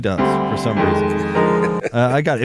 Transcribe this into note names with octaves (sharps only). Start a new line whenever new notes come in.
D2 D3 G3 C4
F2 D#3 G#3
D3 F3 G#3 D#4 A#4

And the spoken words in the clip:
does for some reason. uh, I got it.